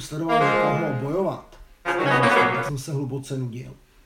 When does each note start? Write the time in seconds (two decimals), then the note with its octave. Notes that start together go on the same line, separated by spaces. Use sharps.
0.29 A#3
0.40 F3 G#3
1.86 C#3 F3
1.98 D#3 F#3
2.06 C#4
2.10 B3 D#4
2.22 A#3 C#4
2.30 B3
2.35 F#3 A#3